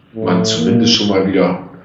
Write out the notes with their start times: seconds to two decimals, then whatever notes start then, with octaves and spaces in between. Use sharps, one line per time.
0.15 A2
0.57 A#3